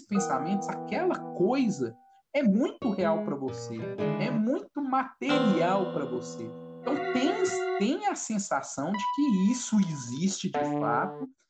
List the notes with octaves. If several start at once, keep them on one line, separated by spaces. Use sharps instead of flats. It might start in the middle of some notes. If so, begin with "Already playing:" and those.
E3 B3 A#4 F#5 G5 D#6
C#5
G#3
A#2
B2 G3
D3 D#3 G#3 D4 E4 G#4
E2 C4
F#4 F5 B6
B5
D3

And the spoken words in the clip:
pensamentos, aquela coisa é muito real para você, é muito material para você. Então, tem, tem a sensação de que isso existe de fato,